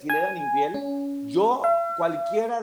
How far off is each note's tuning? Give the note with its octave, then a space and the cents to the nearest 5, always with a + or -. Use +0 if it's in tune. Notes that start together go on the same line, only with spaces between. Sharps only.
G#5 -5
C#4 +20
E5 +45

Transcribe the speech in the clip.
si le eran infiel, yo, cualquiera